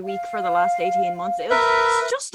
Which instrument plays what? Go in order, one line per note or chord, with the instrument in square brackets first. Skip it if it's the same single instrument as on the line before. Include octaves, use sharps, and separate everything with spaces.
[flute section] F5
[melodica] A#4 B4 E5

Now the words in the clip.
week for the last 18 months. It was just